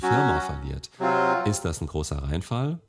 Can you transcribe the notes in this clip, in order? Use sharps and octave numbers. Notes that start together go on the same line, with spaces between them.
F#3 C#4 F#4
C3 F#3 C4 F4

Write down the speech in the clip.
Firma verliert. Ist das ein großer Reinfall?